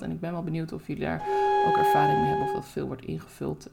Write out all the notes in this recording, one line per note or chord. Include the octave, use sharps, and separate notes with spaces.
G4 G#5